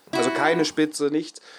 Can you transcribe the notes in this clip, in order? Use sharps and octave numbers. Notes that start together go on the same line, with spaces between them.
E4 F#4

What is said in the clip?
Also keine Spitze, nichts.